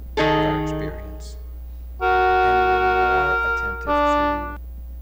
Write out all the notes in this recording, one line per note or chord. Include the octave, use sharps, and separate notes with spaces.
D#3 D#4 G#4 A4
F#4 A#4
D4